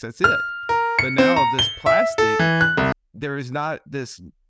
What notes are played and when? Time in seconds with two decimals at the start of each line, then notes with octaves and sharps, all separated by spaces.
0.24 F6
0.69 A#4
0.99 C#7
1.18 C4
1.36 A#5
1.59 G7
1.86 E5
2.18 A4
2.39 E3
2.61 F#6
2.77 C2